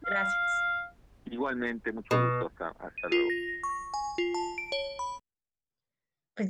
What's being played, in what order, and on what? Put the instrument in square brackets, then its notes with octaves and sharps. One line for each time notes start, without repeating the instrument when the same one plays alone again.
[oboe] F5
[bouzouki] B2
[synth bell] D#7
F4
A#6
C#6
G#5
F4
A5
D7
C#5
B5